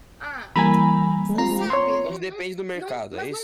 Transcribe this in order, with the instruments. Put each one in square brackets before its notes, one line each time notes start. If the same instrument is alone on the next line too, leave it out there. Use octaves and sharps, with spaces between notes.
[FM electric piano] E3 G3 A#3 [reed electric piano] G#5 A#5 B5
[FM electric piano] C4 F4 [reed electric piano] A#5
[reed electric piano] C#5 C6